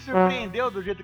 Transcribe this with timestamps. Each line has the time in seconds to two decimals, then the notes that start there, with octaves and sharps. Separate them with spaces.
0.14 F#3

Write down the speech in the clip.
surpreendeu do jeito